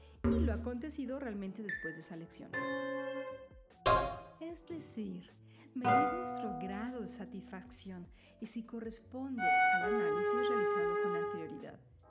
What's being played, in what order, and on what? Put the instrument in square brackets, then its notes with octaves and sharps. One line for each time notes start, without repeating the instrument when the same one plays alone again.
[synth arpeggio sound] D#2
A6
[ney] C#4 [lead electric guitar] C5 [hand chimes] A6
[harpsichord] C5 C#5 D#5 F5 G#5
[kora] B3 F5
[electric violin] F#5
G#4